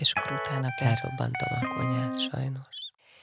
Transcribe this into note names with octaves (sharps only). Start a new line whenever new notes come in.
A4 B4 C#5 E5 G#5
G5
F#5
C4 D#5 C6